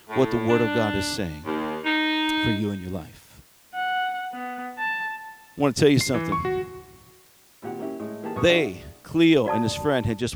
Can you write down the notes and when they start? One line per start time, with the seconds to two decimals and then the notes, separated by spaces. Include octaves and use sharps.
0.10 A2
0.49 D4
1.45 D#2
1.85 D#4
3.74 F#5
4.32 B3
4.78 A5
6.01 C7
6.14 E3
6.32 C#6
6.45 F#4
7.62 G#1 A#2 G4 F#5
7.79 A#3 C#4 E4 G4
8.00 A2 G#3
8.23 E3 A#3 G4 G#4 A5
8.36 B1 B3 C#6 D#6
8.48 D4 F#4 G#4 D5 E5
9.46 F#4 D5 A5 D#6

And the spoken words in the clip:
what the Word of God is saying for you in your life. I want to tell you something. They, Cleo and his friend, had just